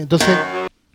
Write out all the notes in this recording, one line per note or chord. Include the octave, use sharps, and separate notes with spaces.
F#2 D#3
F#3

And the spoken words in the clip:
Entonces,